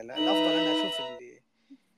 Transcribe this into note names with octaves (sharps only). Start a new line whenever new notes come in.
D#4 B4 E5 A#5 F#7